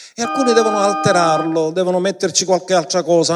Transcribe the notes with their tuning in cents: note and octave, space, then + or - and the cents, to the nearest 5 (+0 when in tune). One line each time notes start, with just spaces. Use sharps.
D#4 +0 G5 +0 D#6 -25